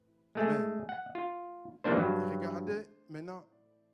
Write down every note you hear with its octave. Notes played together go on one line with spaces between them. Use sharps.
G#3 A3 G#4
F#5
F4
E3 F3 G3 A#3 D4 C5
G2 F#3